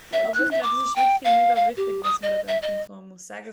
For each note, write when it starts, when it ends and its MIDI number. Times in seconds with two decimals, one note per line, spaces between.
0.13 0.32 76
0.34 0.51 90
0.51 0.62 76
0.63 0.95 86
0.96 1.16 79
1.24 1.55 77
1.55 1.68 77
1.77 2.03 67
2.03 2.16 87
2.22 2.41 75
2.48 2.58 76
2.62 2.82 75